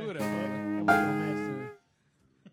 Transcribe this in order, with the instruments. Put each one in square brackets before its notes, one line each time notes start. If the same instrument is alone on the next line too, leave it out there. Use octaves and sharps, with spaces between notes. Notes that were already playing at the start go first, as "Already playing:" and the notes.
[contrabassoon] G#2 [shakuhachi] D#4
[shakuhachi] G#4 [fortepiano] F5 G5 F6